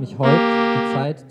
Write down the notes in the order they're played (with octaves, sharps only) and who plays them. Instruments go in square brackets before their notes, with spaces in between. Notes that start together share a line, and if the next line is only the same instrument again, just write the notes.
[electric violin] A#3 G4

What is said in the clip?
mich heut, die Zeit